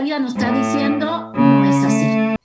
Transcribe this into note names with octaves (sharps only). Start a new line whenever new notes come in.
A2
C#3
A3